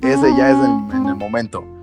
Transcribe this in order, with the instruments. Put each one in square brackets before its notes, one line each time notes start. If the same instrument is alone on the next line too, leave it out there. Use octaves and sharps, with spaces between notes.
[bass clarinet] C4
C#4
D#4
C#4
C4
C#4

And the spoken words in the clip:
ese ya es en el momento